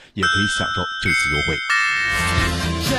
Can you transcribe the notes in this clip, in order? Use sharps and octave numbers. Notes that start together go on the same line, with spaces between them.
E6 F#6 G6
G6 C7 C#7
G7
D6 F6 A6 A#6 E7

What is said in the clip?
也可以享受这次优惠。